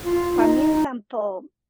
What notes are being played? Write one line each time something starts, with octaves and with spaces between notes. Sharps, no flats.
F4
D#4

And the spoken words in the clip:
pamiętam po